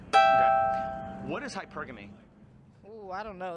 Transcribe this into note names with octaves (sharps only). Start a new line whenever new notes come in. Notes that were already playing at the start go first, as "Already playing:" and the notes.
E5 G5